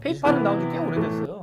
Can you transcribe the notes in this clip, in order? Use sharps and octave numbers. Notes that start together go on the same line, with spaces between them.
C3 E3 B3 E4
A2 E3 A3